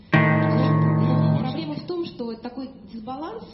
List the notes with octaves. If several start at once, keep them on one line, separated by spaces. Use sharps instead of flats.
A2 D#3